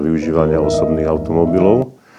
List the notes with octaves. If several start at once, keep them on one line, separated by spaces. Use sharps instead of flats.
D#2 B4
D#3 A#4
E1 A#4
E5
E1
D#5
D#2
D#3
E1
E1
D#3 E5
F#3 D#5